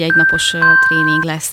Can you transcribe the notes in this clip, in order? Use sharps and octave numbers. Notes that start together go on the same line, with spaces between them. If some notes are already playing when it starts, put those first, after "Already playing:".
G6
G6
C6 G6